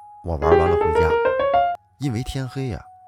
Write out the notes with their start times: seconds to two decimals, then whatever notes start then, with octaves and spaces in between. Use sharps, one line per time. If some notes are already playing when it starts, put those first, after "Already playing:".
0.42 G#4
0.51 G4
0.66 G#4
0.81 A4
0.95 A#4
1.10 A#4
1.25 C5
1.39 C#5
1.54 F5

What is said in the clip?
我玩完了回家，因为天黑呀，